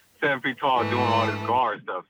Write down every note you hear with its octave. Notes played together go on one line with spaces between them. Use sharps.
G#2 E3 A3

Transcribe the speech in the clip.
seven feet tall doing all this guard stuff.